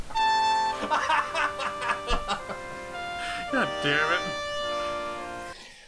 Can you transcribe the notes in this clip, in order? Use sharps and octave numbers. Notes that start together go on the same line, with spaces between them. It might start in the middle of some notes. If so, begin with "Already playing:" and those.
A3 C4 G4 A5
D5
G3 D4 G4
G3 C4 F4 C5
F5
A#3 D#4 G4 D5
A#3 D4 F4
C5